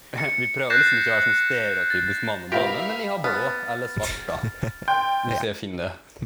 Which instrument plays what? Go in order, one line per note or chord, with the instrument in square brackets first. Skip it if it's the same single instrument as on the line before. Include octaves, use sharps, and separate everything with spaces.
[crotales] C#7
F#6 G6 A6 A#6 C7 E7
A6
[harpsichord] B3 E4 F4 [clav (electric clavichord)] G4 A#4 [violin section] E5 F5 B5
[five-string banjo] B3 [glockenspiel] F6 A6
[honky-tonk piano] G5 [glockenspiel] C6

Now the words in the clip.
Vi prøver liksom ikke å være sånn stereotypisk mann og dame, men jeg har blå eller svart, da. Hvis jeg finner det.